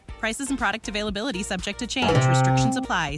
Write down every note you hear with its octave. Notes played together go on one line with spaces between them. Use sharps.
F#2
E3
C3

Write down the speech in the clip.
Prices and product availability subject to change. Restrictions apply.